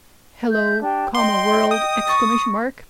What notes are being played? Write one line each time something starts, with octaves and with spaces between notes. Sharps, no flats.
E5 G6
D4 G4
D#5 G5 C6
D#6
C#6 A6 A#6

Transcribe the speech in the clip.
hello, comma, world, exclamation mark,